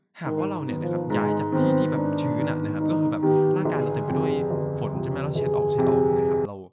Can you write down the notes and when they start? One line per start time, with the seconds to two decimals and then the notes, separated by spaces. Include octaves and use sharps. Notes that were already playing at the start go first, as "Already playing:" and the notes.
0.25 G#2 D#3
0.68 D#3 B3
0.82 F3
1.10 G#2 G#3
1.52 D#3 B3 C4
1.95 G#2 D4
2.38 D#3 B3
2.80 G#2 D#4
3.23 D#3 B3 G4
3.65 G1 G#4
4.08 F2 C3
4.51 G1
4.93 F2 C3
5.35 G1 G#4
5.78 F2 C3